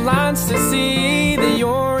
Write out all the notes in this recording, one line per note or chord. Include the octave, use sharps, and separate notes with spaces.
F3
D4 A4 C5
F3
D4 A4 C5